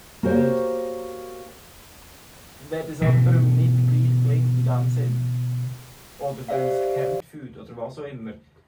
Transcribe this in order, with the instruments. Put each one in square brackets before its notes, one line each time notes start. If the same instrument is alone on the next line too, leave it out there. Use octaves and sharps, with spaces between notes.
[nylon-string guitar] A#3 F#4 G4 C5 C#5
[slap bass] B2 D3 E3
[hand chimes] G4 C5 D5 E5 F5